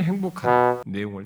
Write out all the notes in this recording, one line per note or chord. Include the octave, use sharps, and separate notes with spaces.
B2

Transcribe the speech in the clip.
행복한 내용을